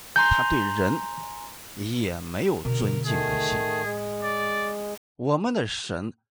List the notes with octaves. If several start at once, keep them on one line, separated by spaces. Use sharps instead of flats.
G#5 A#5 C6 G6
B2 D3 A#4
D#3 A3 G#4
A2
G#3
D5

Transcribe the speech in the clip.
他对人也没有尊敬的心。我们的神